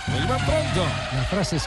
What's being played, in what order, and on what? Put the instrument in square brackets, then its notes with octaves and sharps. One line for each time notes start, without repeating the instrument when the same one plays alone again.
[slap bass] G2 C#3 B3